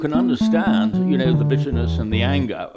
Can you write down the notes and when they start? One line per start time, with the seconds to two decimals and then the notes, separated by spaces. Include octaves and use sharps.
0.15 B3
0.41 A3
0.67 A3
0.93 F#3
1.25 E3
1.33 D3
1.72 E2
2.12 F#2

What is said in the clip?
can understand, you know, the bitterness and the anger